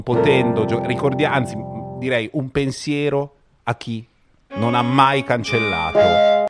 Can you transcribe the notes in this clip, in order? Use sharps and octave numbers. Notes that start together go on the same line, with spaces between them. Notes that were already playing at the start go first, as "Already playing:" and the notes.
F2 C3 G3 A3 A4 A#4
C#4 C#5
G#3 D6
G#3 F5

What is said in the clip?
potendo giocare, ricordia- anzi direi un pensiero a chi non ha mai cancellato,